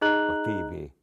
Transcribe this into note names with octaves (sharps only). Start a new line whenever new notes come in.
D#4 G#4 D#5 A#5 F#6 F#7